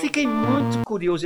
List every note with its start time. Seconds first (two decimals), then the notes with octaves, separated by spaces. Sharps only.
0.25 D4
0.43 A#2
0.60 A#2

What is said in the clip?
fiquei muito curioso.